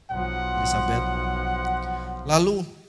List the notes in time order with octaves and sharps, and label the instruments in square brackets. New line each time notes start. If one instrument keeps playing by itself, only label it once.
[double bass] B1 F3 [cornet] F#5